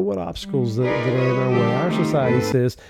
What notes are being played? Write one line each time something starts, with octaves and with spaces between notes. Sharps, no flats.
G3
D#4 F4 G#4 A#4 B4 D5
G3 B4 C#5 D#5
D3 F3 G3 G4 A4
D#3 A3 C4 D#4 F4 G4
D#2 G#2 A3 C4 A4 B4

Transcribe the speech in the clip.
what obstacles that, that are in our way, our society says,